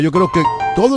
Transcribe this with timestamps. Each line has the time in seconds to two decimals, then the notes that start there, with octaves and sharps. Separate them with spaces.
0.15 C6
0.34 C6
0.44 A#5
0.60 G5